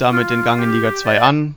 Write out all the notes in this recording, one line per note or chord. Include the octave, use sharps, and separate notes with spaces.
F4
G4
D5